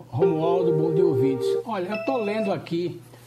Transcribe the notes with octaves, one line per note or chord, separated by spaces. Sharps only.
G4 A#4
E5 E7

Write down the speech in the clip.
Romualdo. Bom dia, ouvintes. Olha, eu estou lendo aqui